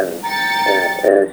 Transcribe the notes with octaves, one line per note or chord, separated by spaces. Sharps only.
G5 A#5 A6 C#7